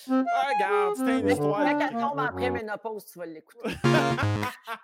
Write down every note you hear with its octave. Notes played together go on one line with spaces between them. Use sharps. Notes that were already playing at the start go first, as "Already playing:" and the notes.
C4
F5
G#5
G#4
C4
G2
D3
D4
A#3
D3
F#2
C#3 A#3 F4
G#2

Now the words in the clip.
ah, regarde, c'est une histoire. Quand elle tombe après ménopause, tu vas l'écouter.